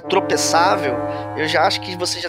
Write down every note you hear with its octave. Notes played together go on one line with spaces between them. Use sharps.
G#2 D3